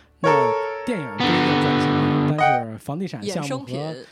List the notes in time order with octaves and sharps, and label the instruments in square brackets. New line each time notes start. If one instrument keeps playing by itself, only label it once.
[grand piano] A4 A#4 C#5
[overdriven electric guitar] D3 B3
[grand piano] D#5 F#5 G5